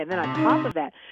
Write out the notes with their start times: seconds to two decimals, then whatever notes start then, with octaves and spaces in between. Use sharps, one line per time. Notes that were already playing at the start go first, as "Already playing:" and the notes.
0.11 A2
0.24 C3
0.35 C#3 D#4
0.49 C3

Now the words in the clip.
And then on top of that,